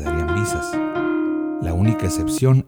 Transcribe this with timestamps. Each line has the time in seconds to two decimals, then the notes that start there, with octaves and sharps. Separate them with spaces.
0.06 F4
0.28 F4
0.50 F4
0.73 D#4
0.95 F4
1.85 D#4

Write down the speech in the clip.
darían visas. La única excepción